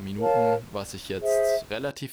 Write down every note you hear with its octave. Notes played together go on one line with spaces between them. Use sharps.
A#4 C#5 F5 A5
G#4 C5 E5